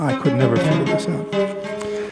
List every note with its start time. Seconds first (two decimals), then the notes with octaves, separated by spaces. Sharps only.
0.09 C4
0.25 C#4
0.40 G3
0.56 F3
0.64 D#3
0.71 E3
0.86 G#3
1.32 G3
1.64 G#3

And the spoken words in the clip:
I could never figure this out. I'll